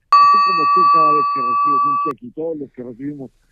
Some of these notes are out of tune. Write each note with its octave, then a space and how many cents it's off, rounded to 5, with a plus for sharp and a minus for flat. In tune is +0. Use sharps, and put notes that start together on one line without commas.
D6 -35